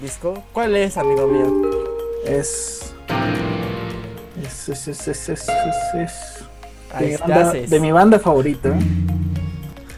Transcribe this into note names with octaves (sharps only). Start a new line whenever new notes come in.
G#4 A5
D4 G4
A#4
A1 G2 C3 E3 F3 A#3
F5
F2 D3 D#3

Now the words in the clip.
disco. ¿Cuál es, amigo mío? Es. Es. Es. Es. Es. es, es- es de, mi banda, de mi banda favorita.